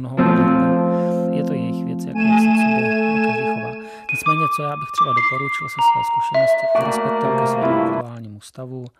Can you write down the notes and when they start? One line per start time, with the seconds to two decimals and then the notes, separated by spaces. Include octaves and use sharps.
0.17 F3 A3 C4 F4
2.14 A3 G#5 D#7 E7
4.09 D#7
4.26 D6
4.98 D6
5.17 C7
5.79 A#5
6.34 E5
6.75 A3 A#3 F#4 D5
7.25 C3
7.61 G2 E4 F4 B4